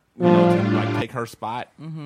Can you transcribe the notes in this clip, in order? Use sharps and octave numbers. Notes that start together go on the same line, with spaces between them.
A2 F3 G3 D4 F4